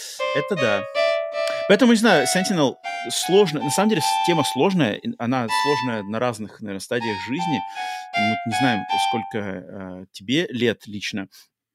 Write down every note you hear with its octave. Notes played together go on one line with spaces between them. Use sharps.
C5 D5
C#5 D#5
D5 E5
D5 E5
E5 F#5
F5 G5
F#5 G#5
G5 A5
G5 A5
A5 B5
G#5 A#5
G5 A5
F#5 G#5
F5 G5
F#5 G#5
G5 A5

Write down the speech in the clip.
Это да. Поэтому, не знаю, Sentinel сложно, на самом деле тема сложная, она сложная на разных, наверное, стадиях жизни. Мы не знаем, сколько э, тебе лет лично,